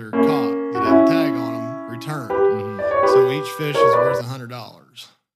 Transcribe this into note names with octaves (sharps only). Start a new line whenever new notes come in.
A#3 C#4
F#4
C#4 E4
G4 B4
D5
C#5
G4 B4
A#4 C#5
B4 D5
B4